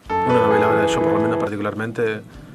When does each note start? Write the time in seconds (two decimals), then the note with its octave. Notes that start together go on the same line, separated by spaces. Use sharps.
0.10 F#2 A4
0.30 B4
0.41 E3
0.51 G#4
0.70 E3
1.01 E3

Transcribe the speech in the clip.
una novela ahora, yo por lo menos particularmente,